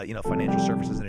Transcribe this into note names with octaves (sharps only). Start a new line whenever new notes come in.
C2 C3 F3 A3 A4
G3 G4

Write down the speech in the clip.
you know, financial services and